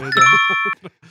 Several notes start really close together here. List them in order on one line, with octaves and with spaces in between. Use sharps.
A6 E6 D7 C#6